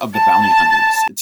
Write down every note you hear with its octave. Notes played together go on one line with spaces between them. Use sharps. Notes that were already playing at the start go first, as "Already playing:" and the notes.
A5
A5
A5